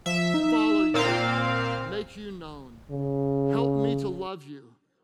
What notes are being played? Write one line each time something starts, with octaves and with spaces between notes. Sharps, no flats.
F3 E5
D#4
A#2 C4 A#4 F5
C5
C#3